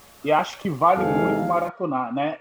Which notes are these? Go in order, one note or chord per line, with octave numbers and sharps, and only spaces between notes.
E2 G#2 C3 A4 F5 G#5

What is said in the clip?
e acho que vale muito maratonar, né?